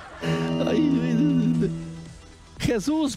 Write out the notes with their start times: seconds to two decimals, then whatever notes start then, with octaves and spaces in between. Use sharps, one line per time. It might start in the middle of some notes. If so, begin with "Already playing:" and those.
0.22 E2 D#3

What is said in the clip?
Ay, Jesús,